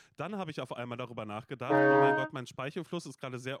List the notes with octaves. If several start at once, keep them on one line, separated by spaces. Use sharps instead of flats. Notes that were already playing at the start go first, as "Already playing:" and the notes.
C#3 D#4